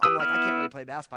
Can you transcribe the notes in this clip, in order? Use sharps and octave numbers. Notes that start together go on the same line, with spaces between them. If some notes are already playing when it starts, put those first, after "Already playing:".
G4 B4 D#6 E6
B3 E4 F6